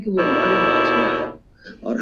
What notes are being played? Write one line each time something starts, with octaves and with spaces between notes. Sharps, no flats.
D#2 B2 D3 E4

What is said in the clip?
कि वो हमारे पास में आया और